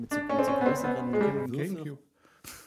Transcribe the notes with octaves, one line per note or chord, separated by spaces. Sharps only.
D4
C#4
C4
C#4
B3
C4
B3
G#3
G3